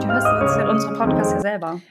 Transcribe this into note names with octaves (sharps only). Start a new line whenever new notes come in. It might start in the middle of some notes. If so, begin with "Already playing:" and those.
Already playing: G#2 G3 C4 D#4
F5 F6
D#5 D#6
C#3 G#3 C#4 C#5 C#6
F2 D#3 G#3 C4 D#4